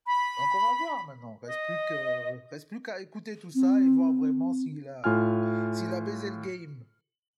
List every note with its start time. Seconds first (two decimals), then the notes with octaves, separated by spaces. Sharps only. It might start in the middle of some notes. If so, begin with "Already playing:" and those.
0.06 B5
1.46 D#5
3.55 C4
5.04 A2 F4 G#5 F6